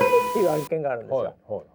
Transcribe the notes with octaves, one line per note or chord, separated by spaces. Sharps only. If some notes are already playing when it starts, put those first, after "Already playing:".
B4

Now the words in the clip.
にっていう案件があるんですよ。